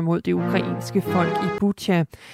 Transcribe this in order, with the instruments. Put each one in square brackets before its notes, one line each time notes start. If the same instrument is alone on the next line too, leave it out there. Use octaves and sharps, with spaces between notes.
[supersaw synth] A#2 F3
G2 E3 G#4